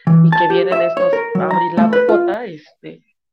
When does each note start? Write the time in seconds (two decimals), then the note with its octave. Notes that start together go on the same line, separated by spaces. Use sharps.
0.07 E3
0.32 A5
0.50 G4
0.72 E5
0.97 C#5
1.13 A#4
1.35 F#3
1.51 A#5
1.77 A3
1.93 B4
2.09 F4